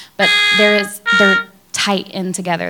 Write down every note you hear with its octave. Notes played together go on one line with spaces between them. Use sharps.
G#4
A#4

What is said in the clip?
but there is they're tight in together.